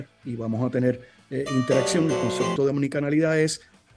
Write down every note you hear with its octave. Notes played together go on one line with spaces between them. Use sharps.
D5 D#5 D6
F#3 G3 A#3 B3 D4 D#4
F#2
B1 A#2 F#3 D4 C5
F2 A2 E3 G4 C5 C6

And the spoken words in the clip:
y vamos a tener eh, interacción. El concepto de omnicanalidad es